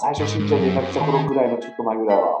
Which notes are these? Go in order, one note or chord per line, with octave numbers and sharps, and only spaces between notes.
G#2
G#2
F#2
F#2
D#3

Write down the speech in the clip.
最初、しんちゃん連絡した頃ぐらいのちょっと前ぐらいは。